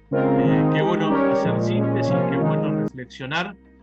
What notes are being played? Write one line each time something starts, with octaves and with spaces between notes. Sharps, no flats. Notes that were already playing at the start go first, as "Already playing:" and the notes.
C#3 G#3 C4 F4 A#4
D#3 G#3 C4 D#4
G#3 D#4 G4
G3 C#4 G4 A#4 C#5
A#2 F3 G#3
A#2 G#3 C#4
C3 F3 A#3 C#4 F4
D#3 G#3 D#4